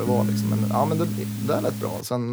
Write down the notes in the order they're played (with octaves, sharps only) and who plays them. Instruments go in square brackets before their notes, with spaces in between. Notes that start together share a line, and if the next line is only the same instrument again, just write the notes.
[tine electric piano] A2 G#3 C#4